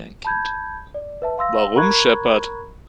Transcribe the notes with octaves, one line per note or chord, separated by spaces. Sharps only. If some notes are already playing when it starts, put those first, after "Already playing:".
A5 B5 G6 G#6
D5
B4 E5 A5
F5 C6 E6 A#6
A#4 A#5 B5 C#6 F#6 G#6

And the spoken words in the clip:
ein Kind. Warum, Shepard?